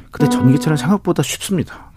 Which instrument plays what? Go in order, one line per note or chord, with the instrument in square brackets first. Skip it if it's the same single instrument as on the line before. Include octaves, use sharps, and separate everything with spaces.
[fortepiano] B3